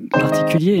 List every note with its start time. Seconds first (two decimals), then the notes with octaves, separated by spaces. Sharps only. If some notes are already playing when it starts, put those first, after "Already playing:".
0.14 D#3 G#3 C4 D#4 C5
0.32 D#5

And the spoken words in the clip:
particulier.